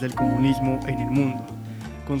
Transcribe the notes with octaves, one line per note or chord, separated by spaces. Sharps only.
C4 D4 F5 A#5